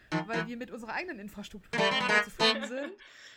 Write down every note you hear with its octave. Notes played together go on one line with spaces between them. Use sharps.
D#3 F3
E3 F#3
A#3
G3 A3
C4
B3
G#3 A#3
A3 B3